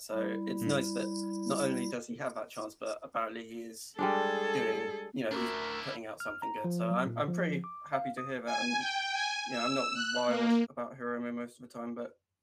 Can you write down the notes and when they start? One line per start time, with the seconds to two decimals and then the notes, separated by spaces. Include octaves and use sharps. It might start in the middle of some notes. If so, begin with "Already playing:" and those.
0.11 G3 E4
3.99 G3 G#3 D4 G#4 A4
5.31 D2 A3 C#4 D4 E4 F#4 A#4
6.20 F6
6.42 A#5
6.64 F3
6.90 F#3
7.06 A#2
7.28 F3
7.64 D6
7.93 F5
8.18 D#6
8.45 G#5
8.79 G5
9.13 G#5
9.51 E6
9.94 F#6
10.27 A#3